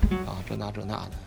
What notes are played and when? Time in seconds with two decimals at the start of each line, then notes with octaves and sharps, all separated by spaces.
0.02 G#3
0.11 F#3